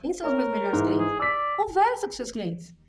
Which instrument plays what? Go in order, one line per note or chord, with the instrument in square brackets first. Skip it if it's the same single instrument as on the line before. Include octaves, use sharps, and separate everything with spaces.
[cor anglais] A#4 [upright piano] C#5
[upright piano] G#2 E3
[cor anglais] G#4
[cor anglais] D5 [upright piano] E6 B6